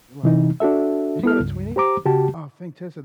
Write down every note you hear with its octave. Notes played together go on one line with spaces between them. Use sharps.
C3 E3 D#4
D4 F#4 A4 E5
B3 E4 A4 F6
C#2 G2
G4 C5 A#5 D6
C#3 F#4 G4 A5